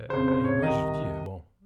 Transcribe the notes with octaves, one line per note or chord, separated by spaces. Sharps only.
F2 C#3 C5
C5
C#5
C2 C3 D#3 D#5